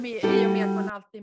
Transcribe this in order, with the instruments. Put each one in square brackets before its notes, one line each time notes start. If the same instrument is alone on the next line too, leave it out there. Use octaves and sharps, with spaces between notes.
[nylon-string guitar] G3 E4 F#4 G4 A4